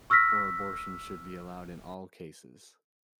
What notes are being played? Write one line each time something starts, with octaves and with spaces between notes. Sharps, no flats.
C#6 E6 F6 A#6 B6